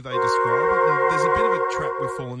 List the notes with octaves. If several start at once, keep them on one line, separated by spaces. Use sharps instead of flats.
F#4 A#4 C5 C#6